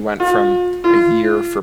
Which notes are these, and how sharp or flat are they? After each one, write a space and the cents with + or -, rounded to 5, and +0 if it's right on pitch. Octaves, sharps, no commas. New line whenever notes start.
F4 +40
F4 -25